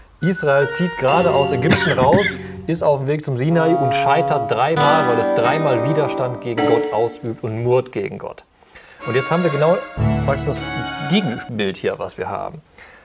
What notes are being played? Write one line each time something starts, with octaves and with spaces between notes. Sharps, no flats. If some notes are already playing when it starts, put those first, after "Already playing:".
F#6
A#4
F#2 C#3 F#4 G4 F5 A5
C#3
G3 B3 D4 E4 G4
D#4
D4 D#4 A4 D5 F#5
D#4 C#5 F5
D2 A2 E3 A3 E5 F#5
C#4 D#4 F#5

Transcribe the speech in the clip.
Israel zieht gerade aus Ägypten raus, ist auf dem Weg zum Sinai und scheitert dreimal, weil es dreimal Widerstand gegen Gott ausübt und murrt gegen Gott. Und jetzt haben wir genau das Gegenbild hier, was wir haben.